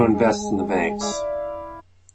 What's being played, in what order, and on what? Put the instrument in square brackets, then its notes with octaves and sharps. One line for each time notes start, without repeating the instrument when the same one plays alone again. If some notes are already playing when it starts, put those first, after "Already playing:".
[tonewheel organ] G#3
[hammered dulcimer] E4 D5 F5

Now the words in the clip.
to invest in the banks.